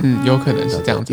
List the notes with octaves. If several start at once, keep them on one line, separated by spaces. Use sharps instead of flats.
C#4
A4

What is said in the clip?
嗯，有可能是这样子。